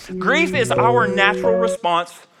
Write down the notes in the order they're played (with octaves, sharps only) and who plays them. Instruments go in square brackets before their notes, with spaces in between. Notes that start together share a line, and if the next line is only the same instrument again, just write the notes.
[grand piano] F#3
F#3
B2
C#5
B2 B4
F#3
F#3
F#3 C#5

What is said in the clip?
Grief is our natural response